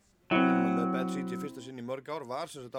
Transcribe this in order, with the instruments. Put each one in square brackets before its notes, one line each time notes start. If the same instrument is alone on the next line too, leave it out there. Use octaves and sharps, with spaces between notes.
[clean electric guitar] F#3 [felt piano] C4 E4